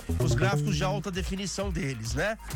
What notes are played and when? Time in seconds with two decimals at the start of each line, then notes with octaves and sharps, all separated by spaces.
0.09 E2
0.20 B2
0.31 A#2
0.42 B2
0.53 D3